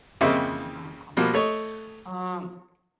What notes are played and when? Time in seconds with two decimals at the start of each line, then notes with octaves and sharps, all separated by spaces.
0.21 F2 C#3 A#3 C4 D#5 E5
1.17 B2 F3 G3 A#3
1.33 A3 C#5 D#5